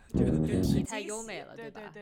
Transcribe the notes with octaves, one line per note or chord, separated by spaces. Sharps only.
C2 F2 B2
D#2
F#2 A#2
D#1 C#2